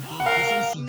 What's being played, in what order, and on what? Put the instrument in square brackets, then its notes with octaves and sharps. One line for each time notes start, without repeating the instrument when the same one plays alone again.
[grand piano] F#5
[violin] A#4 [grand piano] F5